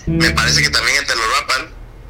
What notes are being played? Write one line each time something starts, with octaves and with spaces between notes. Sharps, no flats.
D2 E3
D2
D3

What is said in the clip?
Me parece que también en Telorrapan